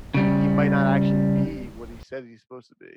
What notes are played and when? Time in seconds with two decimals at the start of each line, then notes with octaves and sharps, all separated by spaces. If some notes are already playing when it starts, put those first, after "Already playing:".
0.14 C#3 G3